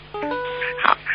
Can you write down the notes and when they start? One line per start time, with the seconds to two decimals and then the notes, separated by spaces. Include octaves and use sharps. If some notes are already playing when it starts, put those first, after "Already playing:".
0.14 G#4
0.23 D4
0.31 B4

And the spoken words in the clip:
好，